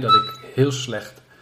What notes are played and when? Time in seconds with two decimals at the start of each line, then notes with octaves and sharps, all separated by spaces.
0.08 E6